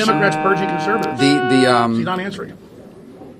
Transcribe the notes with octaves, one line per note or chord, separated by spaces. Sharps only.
D#3
F#4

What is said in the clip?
Democrats purging conservatives? The the um, He's not answering him.